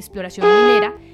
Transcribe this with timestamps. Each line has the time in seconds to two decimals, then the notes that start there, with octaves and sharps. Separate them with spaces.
0.43 G#4